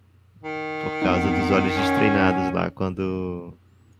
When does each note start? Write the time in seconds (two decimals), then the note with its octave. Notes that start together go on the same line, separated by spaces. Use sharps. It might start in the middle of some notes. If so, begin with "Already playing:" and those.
0.43 D#3
1.02 F2 B3 C4 D#4 F#5
1.75 C#4 F#5 G#5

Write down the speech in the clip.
Por causa dos olhos destreinados lá quando